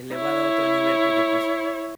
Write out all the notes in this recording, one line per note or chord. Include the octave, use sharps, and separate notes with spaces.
E4 C#5